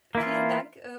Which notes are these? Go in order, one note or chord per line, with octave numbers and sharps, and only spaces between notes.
E3 A#3 E4 F4